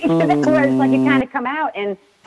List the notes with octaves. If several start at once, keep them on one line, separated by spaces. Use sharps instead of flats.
E3
D3
C3